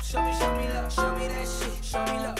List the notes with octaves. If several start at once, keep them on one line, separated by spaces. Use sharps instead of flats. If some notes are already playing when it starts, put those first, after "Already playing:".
E4 A5
D#2 D#4 B4 B5
D1 F3 F#4 C6 F6
A3 G5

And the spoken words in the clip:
Show me, show me love. Show me that shit. Show me love.